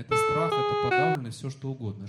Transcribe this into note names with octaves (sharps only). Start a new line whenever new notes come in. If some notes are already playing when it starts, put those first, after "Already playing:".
A4
G#4
F#4